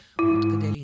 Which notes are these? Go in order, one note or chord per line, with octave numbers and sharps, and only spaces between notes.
G#2 E4